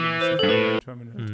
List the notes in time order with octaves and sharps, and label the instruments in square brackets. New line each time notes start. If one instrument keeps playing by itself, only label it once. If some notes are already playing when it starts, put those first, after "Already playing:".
Already playing: [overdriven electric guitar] E3
[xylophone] C5
A4
[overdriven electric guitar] G2
[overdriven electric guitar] A2 [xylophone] B4